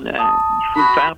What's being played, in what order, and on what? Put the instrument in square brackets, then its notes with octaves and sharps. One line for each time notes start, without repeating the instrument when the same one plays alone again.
[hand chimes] A5 D#6
[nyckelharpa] F#4 B5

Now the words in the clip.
il faut le faire